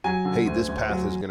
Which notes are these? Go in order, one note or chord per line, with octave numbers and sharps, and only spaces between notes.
F#3 G#5
D3
D2
D2
F#3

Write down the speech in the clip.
hey this path is going